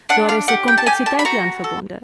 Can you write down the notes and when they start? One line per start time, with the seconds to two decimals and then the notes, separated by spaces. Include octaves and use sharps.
0.09 D4 F#5
0.29 F5
0.48 G4 F#5
0.68 G5
0.78 A5
0.86 G4 G#5
1.06 A5
1.19 B5
1.25 F#4 A#5
1.64 A4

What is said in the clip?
daar is 'n kompleksiteit hieraan verbonde.